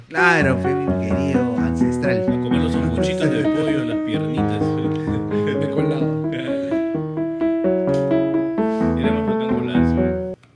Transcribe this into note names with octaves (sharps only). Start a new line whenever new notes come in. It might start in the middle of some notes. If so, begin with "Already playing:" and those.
F#4
F#2
F#4
F#2
F#2
B3
E2
B2
F#3
B2
E2
E2
F#3
D#4
D#4
D#4
D#4
D#3
G#2
D#3
D#3
G#2
G#3
C#4
D#3
D#3
E4
C#4
E4
D#3
E4
E4
F#3
C#3
E4
E4
A3
E2
A3
A3
B2
E2
F#3